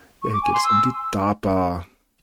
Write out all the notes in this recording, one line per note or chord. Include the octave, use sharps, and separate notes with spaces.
C#6
D6
G#5
C6
E6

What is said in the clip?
Ja, hier geht es um die DARPA.